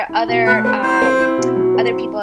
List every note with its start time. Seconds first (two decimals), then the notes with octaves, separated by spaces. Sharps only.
0.09 E4
0.28 B2
0.47 A3 B4
0.65 C4 B4
0.83 E4 C5
1.02 C4
1.19 E4
1.38 B2
1.56 F#3
1.75 C4
1.93 E4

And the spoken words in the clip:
are other um, other people